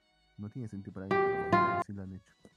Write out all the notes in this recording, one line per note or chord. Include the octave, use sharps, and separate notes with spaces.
G4
F4